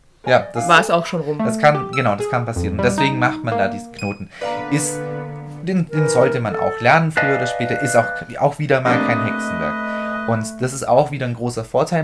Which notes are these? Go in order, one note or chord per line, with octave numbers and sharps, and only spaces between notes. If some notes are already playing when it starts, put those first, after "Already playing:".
A#4 C#5 G#5
D5 D#5
D4 E4 F5 G#5
A4
E5
B5
A3
G4
E6
G#4
F2
G3
D#4
A#3
D#7
A#2 D3 B3 B4 D5 F5 A#5
E3 D#4 A#4
A4
B4 D5 D#5 F5 G#5 A5
C3 A3 A#3 D4 B4 D#5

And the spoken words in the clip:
Ja, das war es auch schon rum. Das kann, genau, das kann passieren. Und deswegen macht man da diesen Knoten. Ist, den, den sollte man auch lernen, früher oder später, ist auch, auch wieder mal kein Hexenwerk. Und das ist auch wieder ein großer Vorteil.